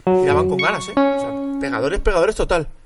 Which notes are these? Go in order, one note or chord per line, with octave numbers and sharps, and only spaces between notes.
F#3
C#6
C#4